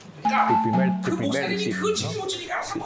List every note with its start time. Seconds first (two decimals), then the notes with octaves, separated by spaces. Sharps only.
0.25 A3 G#5
0.38 G#5
0.49 A3 A5
0.73 F#3 G#5
0.98 F#3
1.23 C#4
1.47 F#3
1.71 F#3
1.96 A3